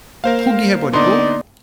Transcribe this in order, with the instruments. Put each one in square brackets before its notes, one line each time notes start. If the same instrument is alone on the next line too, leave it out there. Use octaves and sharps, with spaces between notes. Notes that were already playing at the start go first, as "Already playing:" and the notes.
[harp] A#3 [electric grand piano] A#4 C5 F5
[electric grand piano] D3 B3 [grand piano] D#4 C6 [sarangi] D5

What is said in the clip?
포기해 버리고